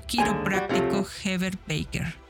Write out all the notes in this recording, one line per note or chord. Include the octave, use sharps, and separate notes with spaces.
D#2 D3 G#3 G#5
G3 F#4
C#2 C3 F3 F#3 A3